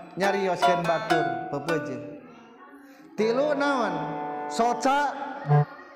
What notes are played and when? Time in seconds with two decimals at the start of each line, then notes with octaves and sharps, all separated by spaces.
0.23 F#4 A4 A5
0.62 A3 C#5 F5 B5
0.84 A3 G#5
1.10 E4 F4 F5 F#5
1.68 D4
3.18 C#3 E3
3.61 D3 B3 D4
5.48 E2 D3 F3 A#3